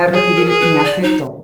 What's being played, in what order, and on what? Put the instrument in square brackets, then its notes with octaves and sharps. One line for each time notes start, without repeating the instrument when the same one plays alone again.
[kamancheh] G#4
[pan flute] A#4
[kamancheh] G#4
[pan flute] B4
D5
D#4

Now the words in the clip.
de recibir mi afecto